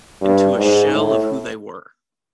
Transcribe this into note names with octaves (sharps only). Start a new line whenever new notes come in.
G2
G#2
A2